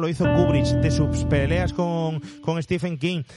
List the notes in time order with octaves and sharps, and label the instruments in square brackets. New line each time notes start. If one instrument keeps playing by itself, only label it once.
[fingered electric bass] A1 E2 B2 [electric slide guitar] D4